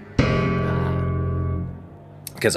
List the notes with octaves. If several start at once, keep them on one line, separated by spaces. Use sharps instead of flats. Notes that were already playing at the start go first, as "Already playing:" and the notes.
F1 G#2 C3